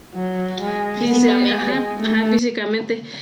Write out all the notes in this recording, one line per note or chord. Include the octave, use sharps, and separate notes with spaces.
F#3
G#3
B3
G#3
A3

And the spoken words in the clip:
Dice, Físicamente. ajá, ajá, físicamente.